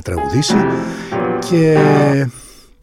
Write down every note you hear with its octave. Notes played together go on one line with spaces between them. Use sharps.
G#4
F1 F2 C3 E3 F#4
G4
A#1 A#2 F#3 B3 G4
E2 B2 G3 G4
G#4
D5